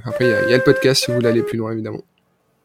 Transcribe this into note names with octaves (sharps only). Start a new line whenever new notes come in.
D5
C5
C5
D5
D5
G#4